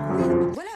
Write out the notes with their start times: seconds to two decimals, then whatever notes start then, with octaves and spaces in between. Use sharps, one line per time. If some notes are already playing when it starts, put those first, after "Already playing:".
Already playing: D2 D3
0.09 F#2 F#3
0.19 F2 F3
0.30 F3